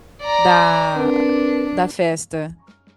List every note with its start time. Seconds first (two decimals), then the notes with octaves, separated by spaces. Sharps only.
0.23 D5 A#5
0.96 C4 D4 A#4 B4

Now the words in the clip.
Da, da festa.